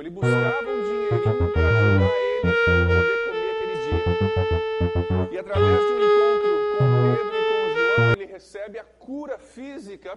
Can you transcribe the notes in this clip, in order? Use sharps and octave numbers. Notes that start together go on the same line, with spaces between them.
B2 A#4
G#4
A#2
A2
F2
E2 A#4
A2
G#2
G2
F#2 B4
F2 A#4
F2
A#4
A4
E2
F2
G2
F#2
E2
F2
F2
F#2
F#2 G#4
G2
F#2
G#4
G#4
C3
B2
A4
A#4
A#2